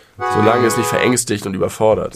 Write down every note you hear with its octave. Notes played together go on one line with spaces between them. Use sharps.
F#4 G#4 B4 F#5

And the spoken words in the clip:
Deswegen, Solange es nicht verängstigt und überfordert.